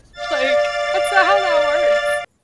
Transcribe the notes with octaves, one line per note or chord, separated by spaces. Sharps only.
D5 F5 A6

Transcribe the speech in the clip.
Like, that's not how that works.